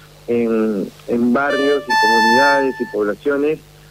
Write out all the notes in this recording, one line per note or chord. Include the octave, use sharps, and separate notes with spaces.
D5
A5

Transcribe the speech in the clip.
en, en barrios y comunidades y poblaciones